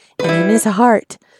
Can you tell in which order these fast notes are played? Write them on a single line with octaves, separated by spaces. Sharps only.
B4 G3 E4